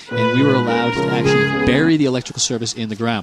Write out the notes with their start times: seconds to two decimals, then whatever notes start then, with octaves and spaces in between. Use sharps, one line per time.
0.11 A#2 B4
0.39 G#3 D#4
0.67 F#2 A#4
0.95 C#3 F3 G#3
1.24 C#2 G#4
1.53 C#3 G#3 B3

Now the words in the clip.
and we were allowed to actually bury the electrical service in the ground.